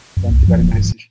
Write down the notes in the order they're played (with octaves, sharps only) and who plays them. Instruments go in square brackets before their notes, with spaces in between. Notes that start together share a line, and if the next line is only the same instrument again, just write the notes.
[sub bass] F#2
C2
F3
D1
G2